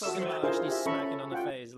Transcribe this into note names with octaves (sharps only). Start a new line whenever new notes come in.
F#4 A4 E5 E6
C5
D4 E4 F4 G#4 A#4 C5
G4 E5
C#4 A4 E5 A#5 B5 C#6
F4 F#5 G5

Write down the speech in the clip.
talking smack- about actually smacking on the face.